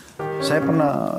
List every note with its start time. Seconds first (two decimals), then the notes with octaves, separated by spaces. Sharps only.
0.19 D#3 G4
0.40 C#4
0.62 C#3